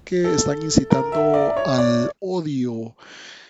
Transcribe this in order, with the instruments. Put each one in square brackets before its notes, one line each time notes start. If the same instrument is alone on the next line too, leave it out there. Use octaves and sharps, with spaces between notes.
[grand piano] A4
A#4
E5
D5
C#5
D5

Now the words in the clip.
que están incitando al odio.